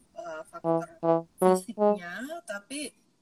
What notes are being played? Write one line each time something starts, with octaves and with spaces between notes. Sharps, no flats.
E3
E3
F#3
G#3